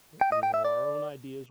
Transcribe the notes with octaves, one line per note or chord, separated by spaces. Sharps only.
G5
D#5
G5
E5
D5